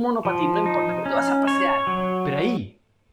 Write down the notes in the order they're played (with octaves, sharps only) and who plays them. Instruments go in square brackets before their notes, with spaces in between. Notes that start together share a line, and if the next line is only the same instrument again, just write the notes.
[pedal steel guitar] F3
D#4
C#4
C#5
F#3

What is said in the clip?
monopatín, no importa, pero te vas a pasear. Pero ahí